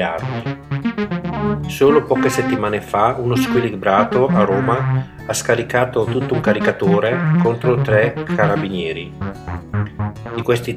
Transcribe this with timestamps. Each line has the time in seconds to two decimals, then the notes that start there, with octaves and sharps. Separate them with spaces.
0.22 C3
0.33 A#2
0.46 C#3
0.71 C#3
0.85 A#3
0.98 G#3
1.11 F3
1.24 F3
1.33 A#3
1.37 G#3
1.89 A#3
2.15 C4
3.36 C4
3.46 A#3
3.98 A#3
4.11 G#3
4.29 F3
4.37 G3
4.51 C3
6.07 A#2
6.21 C#3
6.33 D#3
6.46 G#3
6.60 G#3
6.86 F3
7.12 F3
7.24 D#3
7.35 F3
7.64 D#3
7.77 C#3
7.90 A#2
8.03 C#3
8.16 D#3
8.29 F3
8.42 D#3
8.56 D#3
9.21 G2
9.47 F2
9.73 G#2
9.99 G#2
10.25 A#2